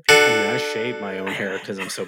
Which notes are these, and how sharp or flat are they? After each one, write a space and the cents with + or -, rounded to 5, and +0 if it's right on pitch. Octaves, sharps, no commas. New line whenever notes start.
D4 +20 F#4 +0 A4 +0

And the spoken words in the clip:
people. I mean, I shave my own hair because I'm so